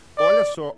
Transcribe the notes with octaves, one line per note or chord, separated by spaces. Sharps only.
D5